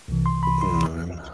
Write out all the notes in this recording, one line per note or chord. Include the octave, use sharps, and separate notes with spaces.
C2 C3 E3
C6
B5
C6